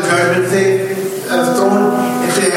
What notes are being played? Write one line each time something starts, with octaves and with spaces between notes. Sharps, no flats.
B2
B3